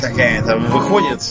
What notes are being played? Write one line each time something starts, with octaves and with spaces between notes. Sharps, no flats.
D#3 F#3 A#3
D#3 F#3 A#3
E3 G#3 C#4 G#5 B5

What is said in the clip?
такая-то выходит